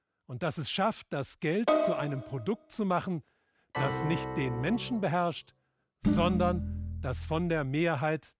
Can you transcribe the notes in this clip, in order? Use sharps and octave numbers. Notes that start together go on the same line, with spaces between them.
D#4 E5
C2 F#4 A4 C5 D5 B5
E1 G#3 A#3 D4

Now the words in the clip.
und das es schafft, das Geld zu einem Produkt zu machen, das nicht den Menschen beherrscht, sondern das von der Mehrheit